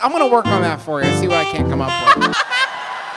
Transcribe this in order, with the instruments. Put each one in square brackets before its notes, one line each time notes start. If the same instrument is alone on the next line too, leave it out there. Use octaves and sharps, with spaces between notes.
[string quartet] G4
[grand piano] A2 E3 G3 [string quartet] F4
[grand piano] G2 D3 F3 [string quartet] A4
[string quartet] G4
[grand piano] F2 C3 E3
[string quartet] F4
[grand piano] F3 A3 D4 A4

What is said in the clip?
I'm gonna work on that for you and see what I can't come up with.